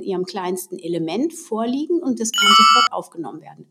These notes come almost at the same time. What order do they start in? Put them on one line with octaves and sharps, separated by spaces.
F#7 F6 C#7 E6 D6